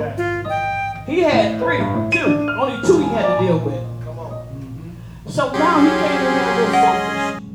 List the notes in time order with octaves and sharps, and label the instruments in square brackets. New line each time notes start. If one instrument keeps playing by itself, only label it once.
[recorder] F4
G5
[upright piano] A2
B4
G2
A2
D#7
D4
F6
E1
D5
[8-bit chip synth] F#3 G4 [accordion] C#4 G#4 C6
[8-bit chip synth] D#5 [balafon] F#5